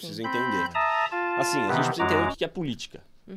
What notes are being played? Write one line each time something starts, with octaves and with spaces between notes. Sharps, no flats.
C4 B5 G6
E5 A5 A#5 D#6
F4 A5
C3 D#3 E3 B3 G4
F#2 G#3 F#4 A#5 D6